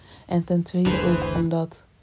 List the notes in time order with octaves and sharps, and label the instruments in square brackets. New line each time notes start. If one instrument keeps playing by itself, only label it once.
[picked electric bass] F#1 D2 D3 [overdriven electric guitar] E3 [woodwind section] G#4 B4 C5